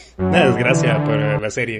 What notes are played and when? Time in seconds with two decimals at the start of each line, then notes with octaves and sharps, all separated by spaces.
0.19 F#2 F#3
0.35 A#2
0.51 B2
0.67 D3 E3